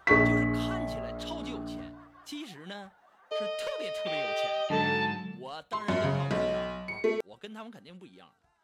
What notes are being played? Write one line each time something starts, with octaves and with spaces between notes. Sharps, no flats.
A#1 G#4 C#6 B6
A4 D#5
G4
G#2 D3 F#3 A4 A5
C6
F#2
C#3
B1
C#7
A3